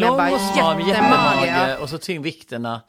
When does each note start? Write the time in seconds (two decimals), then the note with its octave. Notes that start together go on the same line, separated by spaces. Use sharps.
0.25 G3 G4 A#5
1.00 C3 E5 G#5